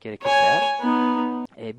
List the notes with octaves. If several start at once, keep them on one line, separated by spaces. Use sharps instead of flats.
C#5 G#5
B3 D#4